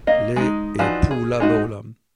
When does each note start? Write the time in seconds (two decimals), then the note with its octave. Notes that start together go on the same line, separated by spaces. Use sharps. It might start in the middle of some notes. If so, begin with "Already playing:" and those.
0.07 A#3 D#5
0.36 G#3 D#4
0.79 E3 F3 D4 D#4 F#4
1.11 G#4
1.40 G#3 D#4 F#4